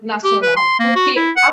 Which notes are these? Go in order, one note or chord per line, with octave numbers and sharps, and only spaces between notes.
G4
B4
C6
A#3
F#4
E4
F#5